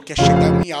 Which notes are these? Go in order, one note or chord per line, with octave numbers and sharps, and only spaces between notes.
F1 F2 C#3 F4 F5
F4 F5